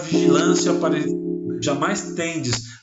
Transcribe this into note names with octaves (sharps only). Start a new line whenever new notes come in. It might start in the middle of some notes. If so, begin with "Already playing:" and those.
F3 C#4 D#4 F4 G#4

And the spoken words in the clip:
vigilância para jamais tendes